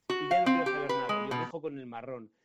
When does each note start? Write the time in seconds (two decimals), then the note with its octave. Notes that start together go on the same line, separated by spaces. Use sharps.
0.10 F#4
0.31 F5
0.46 C4
0.66 G4
0.89 B4
1.09 G#3
1.31 B2